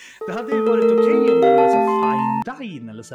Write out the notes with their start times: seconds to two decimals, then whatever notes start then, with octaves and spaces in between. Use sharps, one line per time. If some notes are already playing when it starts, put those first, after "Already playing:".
0.21 A4
0.52 A3 A4
0.67 A#4
0.82 A3 A#4
0.98 A4
1.12 C4 A#4
1.28 A#4
1.42 G4 F5
1.58 A5
1.73 A3 A5
1.88 C6
2.03 A3 A5
2.19 A#5